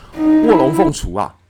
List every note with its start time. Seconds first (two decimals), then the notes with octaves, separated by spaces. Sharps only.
0.16 D#4
0.48 E4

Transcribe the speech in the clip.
卧龙凤雏啊。